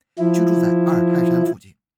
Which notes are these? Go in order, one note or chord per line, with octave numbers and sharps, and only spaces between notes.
F3 E4